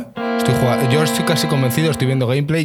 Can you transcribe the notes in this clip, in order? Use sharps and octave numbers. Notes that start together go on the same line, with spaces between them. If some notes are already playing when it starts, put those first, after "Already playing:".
A#3 C4 E4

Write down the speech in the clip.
¿eh? Estoy yo estoy casi convencido, estoy viendo gameplay.